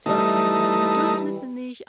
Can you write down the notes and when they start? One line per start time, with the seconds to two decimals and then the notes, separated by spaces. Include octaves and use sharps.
0.06 E3 G3 A3 D#4